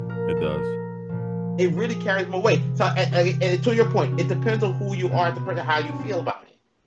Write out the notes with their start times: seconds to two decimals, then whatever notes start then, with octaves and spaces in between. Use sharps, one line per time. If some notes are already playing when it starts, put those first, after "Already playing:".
Already playing: A#2 F3
0.09 A#4
0.37 A4
0.43 A#4
1.09 A#2 F3
1.77 G#4
2.44 C3 E3
3.11 G4
3.45 G4
3.78 C3 D#3 F#4
4.12 C#4
4.45 C4
5.04 C4
5.11 B2 B3
5.46 C4
5.78 D4
5.89 C#4
5.99 C4
6.09 C#4